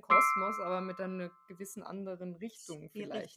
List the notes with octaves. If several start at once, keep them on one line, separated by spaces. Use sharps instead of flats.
C6 D6 E6 C7 D7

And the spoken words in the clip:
Kosmos, aber mit einer gewissen anderen Richtung vielleicht.